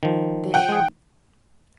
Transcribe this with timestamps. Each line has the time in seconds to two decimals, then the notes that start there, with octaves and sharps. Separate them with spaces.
0.03 D#3 F3
0.54 F#5 G5
0.69 G#3 G#4